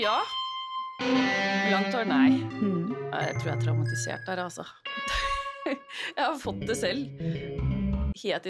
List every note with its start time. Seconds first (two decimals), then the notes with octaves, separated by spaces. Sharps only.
0.03 C6
1.01 C4 B4
1.15 G3
2.08 C4
2.26 A2
2.50 G4
2.90 C#3
3.22 C7
3.36 A#2
3.86 G#6
4.87 C#5
6.45 G2
6.61 C#3
7.20 E3
7.35 C#3
7.58 C2
7.71 G3
7.93 C#2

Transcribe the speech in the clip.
ja. Langt hår, nei. Mm. Jeg tror jeg er traumatisert der, altså. jeg har fått det selv. Helt